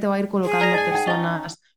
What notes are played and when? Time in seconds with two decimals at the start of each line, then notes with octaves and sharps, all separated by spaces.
0.44 G#4
0.61 A#4 D5 A#5
0.73 G#2 D#5 G#5 A5
0.91 D#4 F#5 G5
1.07 C#4 D#4 D#5 F5 A5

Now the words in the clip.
te va a ir colocando personas,